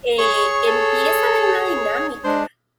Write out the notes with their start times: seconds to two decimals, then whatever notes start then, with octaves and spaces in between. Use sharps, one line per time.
0.18 G#4 C#5 C#6
0.67 A4
2.24 G#3 D4 C5